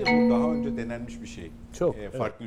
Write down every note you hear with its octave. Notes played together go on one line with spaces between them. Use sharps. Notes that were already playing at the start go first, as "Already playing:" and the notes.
A#3 B4 F#5